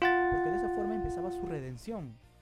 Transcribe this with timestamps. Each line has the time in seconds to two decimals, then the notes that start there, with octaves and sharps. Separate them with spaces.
0.02 F4 F#5 A6